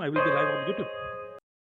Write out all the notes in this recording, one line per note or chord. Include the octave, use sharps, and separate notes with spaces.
G#4 C5 C#5 D#5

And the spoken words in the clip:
I will be live on YouTube.